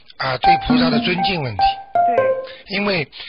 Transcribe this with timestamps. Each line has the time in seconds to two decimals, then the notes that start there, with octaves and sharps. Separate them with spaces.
0.44 G5
0.70 B3
0.93 A#3
1.18 G5
1.59 G5
1.95 F5
2.18 C5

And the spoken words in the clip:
啊，对菩萨的尊敬问题。对。因为